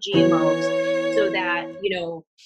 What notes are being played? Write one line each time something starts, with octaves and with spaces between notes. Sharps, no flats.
E3 B3 C#5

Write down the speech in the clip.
GMOs, so that, you know,